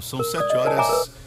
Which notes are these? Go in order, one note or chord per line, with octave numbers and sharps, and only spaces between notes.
A#4
D5 D#6
D#5
A#4 C5 D5 G#5 A5
C#5 E5 G5 G#5 A#5 D6
A#4 B4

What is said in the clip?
São sete horas